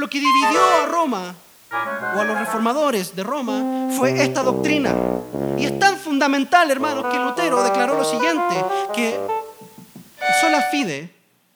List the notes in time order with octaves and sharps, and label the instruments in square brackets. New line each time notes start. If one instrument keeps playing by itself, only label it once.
[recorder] C6
[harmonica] G#3 D#5 [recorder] A5
[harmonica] A4 D5 E5 [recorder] B4
[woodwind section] F#2 A#2 E4 A#4 D5 G#5
F#3 G#3 A3 C#4
G#2 B2 G#3 C5 F#5
C#4 D#4 D5 G#5
C5 F5 G#5
E3 F3 G#3 A3
[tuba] C4
C3
C2
B1
C#2
[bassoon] A2
B3
E3
G3
D#3
B4
F4
F#3
G4
G#3
G2
A4
[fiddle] D5 F#5